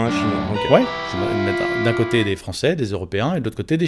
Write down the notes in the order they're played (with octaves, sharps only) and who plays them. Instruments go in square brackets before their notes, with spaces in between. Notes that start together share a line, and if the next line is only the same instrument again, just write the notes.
[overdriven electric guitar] F#2 A2 [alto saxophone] D4
[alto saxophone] B4 [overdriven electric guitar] A#5
[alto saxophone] E3 [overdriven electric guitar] E4 G4
[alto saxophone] F4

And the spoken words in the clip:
Chinois. Ouais, je vais mettre d'un côté des Français, des Européens, et de l'autre côté des